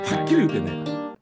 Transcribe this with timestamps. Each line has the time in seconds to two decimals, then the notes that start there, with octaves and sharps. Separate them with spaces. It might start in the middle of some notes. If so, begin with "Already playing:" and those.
Already playing: G3
0.11 D#3
0.30 D#3
0.49 A#3
0.67 A#3
0.86 D4